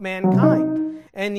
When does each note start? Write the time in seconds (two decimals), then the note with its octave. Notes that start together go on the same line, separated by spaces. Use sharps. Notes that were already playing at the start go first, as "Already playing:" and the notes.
0.24 F#3
0.34 C3
0.43 D#4